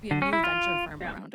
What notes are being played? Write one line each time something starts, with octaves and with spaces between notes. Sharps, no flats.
D3
C#4
E4
F4